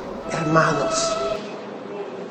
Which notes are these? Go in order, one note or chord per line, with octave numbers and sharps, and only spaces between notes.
E5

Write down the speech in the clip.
hermanos.